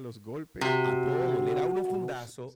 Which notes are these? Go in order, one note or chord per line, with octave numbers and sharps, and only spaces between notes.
C3 F#4